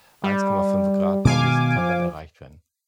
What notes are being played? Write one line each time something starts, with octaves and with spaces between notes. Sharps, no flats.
G3
B2 D#3 G#3 F5 G#5 D6
F3